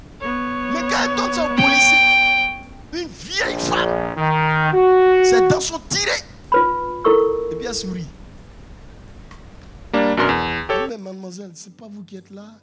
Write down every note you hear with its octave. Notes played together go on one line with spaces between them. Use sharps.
B3 C#5
G5
A#1
D#3
F#4
F4 B4 B5
E4 A4 A#4 D#5 C#6 E6
G3 A#3 D4
F#2 B2 D4 A#4 C6
E2
G4 A4 C#5